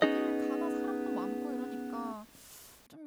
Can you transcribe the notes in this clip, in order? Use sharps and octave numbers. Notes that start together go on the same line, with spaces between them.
B3 C#4 D#4 G#4 D#5